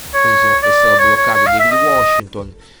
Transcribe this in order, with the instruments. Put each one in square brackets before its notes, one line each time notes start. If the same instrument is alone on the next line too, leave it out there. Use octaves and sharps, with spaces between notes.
[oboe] C#5
D5
C#5
C#5
C#5
F5
E5
D#5